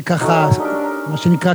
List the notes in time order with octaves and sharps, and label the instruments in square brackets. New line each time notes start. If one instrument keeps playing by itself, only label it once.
[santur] F#3 A3 C#4 [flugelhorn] D#4
[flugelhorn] D4 [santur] D#4 G4 A#4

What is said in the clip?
ככה, מה שנקרא